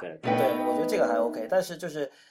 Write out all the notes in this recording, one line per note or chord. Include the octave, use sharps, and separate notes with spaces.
A3 B3 D#4 B4 E5 G5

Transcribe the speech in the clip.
对对对，我觉得这个还 OK，但是就是